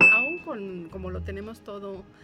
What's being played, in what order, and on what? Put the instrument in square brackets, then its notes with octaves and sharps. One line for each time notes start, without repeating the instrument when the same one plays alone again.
[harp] E7